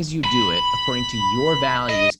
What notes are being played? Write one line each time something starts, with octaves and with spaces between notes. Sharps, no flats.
B5
D#5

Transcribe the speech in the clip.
as you do it according to your values